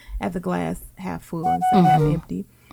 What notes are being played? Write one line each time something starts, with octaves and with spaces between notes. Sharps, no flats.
F#5
F#5
F#5
A#4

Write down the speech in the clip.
at the glass half full instead of half empty.